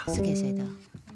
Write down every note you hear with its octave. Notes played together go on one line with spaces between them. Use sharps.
E3
F#2
G3